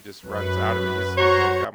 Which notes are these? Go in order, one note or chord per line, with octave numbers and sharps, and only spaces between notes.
F#2 B4
F#4 C5 C#5 A#5